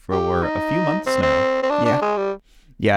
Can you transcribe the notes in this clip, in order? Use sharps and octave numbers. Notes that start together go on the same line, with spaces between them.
G4
D#4
C4
C4
C4
D4
D4
G#3
G3